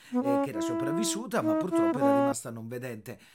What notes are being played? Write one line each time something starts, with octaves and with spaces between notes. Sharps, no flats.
B3
C#4
E4
D#4
E4
B3
C#4